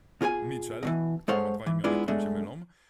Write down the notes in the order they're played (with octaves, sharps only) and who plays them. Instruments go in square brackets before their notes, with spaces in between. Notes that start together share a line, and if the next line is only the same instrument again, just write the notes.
[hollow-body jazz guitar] B2 F4 G#4 A#4 G#5
B2 D#3 E3
G#3 A4 C5 C#5 F5 F#5
E3
G#3 B3 D4 E4 F4
B2 G#3 A3 D4